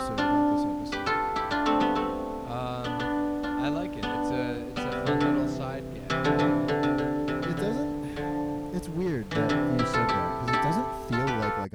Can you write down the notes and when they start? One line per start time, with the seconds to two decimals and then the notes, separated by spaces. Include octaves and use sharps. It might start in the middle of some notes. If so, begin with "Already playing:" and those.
Already playing: C4 G4
0.18 D4 F4
0.92 G4 B4
1.06 F4 A4
1.36 E4 G4
1.51 D4 F4
1.66 A3 C4
1.80 G3 B3
1.95 A3 C4
2.84 B3 D4
2.99 B3 D4
3.43 D4 F4
4.03 B3 D4
4.76 G3 B3
4.92 C3
5.06 D3
5.20 C3 E3
6.10 C3 E3
6.24 D3 F3
6.39 C3 E3
6.68 D3
6.83 C3
6.98 D3
7.28 C3 E3
7.42 C3 E3
7.57 D3
8.16 D3 F3
9.31 D3 E3
9.49 C3 E3
9.79 E4 G4
9.93 F4 A4
10.09 E4 G4
10.48 A4
10.53 E4 G4
11.12 F4 A4
11.27 G4 B4
11.42 F4 A4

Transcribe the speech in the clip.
say about this episode? Um, I like it. It's a it's a fun little side gag, you know. It doesn't it's weird that you said that cuz it doesn't feel like like